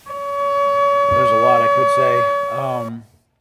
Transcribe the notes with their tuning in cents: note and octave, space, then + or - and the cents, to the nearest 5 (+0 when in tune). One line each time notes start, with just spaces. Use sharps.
C#5 +35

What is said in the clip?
There's a lot I could say. Um,